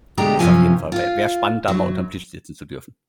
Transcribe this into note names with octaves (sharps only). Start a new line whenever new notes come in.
D2 B2 G#3 A3 G4 A#5
F#2 C3 F3 C#4 G#5
F4 F5
F#2 F#3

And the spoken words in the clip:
ist auf jeden Fall, wäre wär spannend, da mal unterm Tisch sitzen zu dürfen.